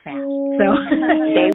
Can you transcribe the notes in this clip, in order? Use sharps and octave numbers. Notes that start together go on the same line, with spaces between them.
C#4
D#4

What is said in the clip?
fast. So They